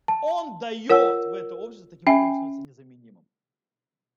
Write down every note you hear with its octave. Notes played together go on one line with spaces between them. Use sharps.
A5
F4 A#4 C#5 F#5 E6
C#4 E5 G5 G#5